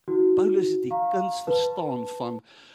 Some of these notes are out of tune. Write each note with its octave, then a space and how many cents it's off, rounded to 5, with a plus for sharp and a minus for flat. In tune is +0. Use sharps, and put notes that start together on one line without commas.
D#4 +45 F#4 +0
F5 +10 A#5 -5 C#6 -25
B4 +0 A5 +0